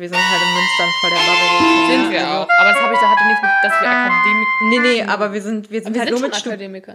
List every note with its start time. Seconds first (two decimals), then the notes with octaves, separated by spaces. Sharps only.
0.13 F#4 A#5 B5
0.56 C6
1.16 F4 A4
1.60 E4
2.49 F5
2.75 C#5
2.94 B5
3.17 G#5
3.43 G5
3.71 E5
3.85 B3
4.09 C6
4.76 D4